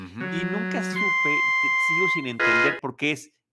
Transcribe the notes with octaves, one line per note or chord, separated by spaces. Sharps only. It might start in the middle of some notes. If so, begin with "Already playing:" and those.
F#3
C6
F4 G#4 B4 D#5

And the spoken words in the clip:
y nunca supe, sigo sin entender por qué es,